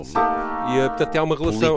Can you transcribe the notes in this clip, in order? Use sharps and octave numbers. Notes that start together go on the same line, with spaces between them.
A3 A#3 D#4 G4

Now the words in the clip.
Uh, sim. E, uh, portanto, há uma relação.